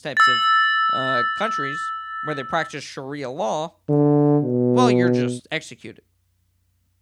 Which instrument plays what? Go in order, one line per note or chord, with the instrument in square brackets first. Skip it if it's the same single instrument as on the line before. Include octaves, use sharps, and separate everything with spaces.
[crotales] E6 A6
[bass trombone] D3
B2